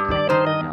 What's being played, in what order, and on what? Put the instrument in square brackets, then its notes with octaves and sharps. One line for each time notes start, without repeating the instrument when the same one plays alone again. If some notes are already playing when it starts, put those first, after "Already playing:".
Already playing: [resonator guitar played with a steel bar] G2 G3
[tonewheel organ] D5
[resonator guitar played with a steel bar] D#3 [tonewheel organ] C5
[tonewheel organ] D#5